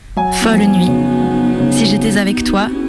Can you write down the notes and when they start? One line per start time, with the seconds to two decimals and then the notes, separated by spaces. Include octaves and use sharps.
0.16 F#3 G#5
0.52 F2
0.88 C#3
1.23 F#3
1.59 C#3